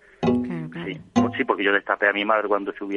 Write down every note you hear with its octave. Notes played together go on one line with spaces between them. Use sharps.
E2 B2
B3 C4 F4